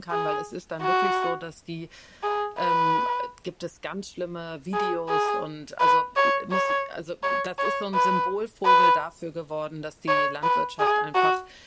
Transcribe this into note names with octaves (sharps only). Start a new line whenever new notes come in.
G#4
F#4
G#4
B4
G#4
G#4
B4
C#5
C#5
C#5
C#5
B4
B4
C#5
B4
G#4
F#4